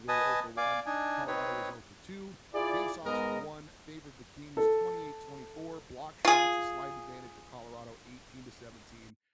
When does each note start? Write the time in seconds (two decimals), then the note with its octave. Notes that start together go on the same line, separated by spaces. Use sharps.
0.08 B4 D#5 G#5 A5 D#6
0.57 D5 F5 G#5 D6
0.86 D4 D#4 G#5
1.27 C4 D#4 B4 C#5
2.54 E4 F4 G#4 D5
3.04 G#2 G#3 B3 A#4 D#5
4.57 A4
6.25 F4 G#4